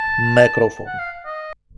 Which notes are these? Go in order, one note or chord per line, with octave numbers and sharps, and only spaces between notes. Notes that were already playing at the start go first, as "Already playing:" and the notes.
Already playing: A5
F#5
F5
D#5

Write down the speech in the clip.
микрофон.